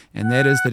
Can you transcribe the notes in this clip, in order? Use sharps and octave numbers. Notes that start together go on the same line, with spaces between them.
F#5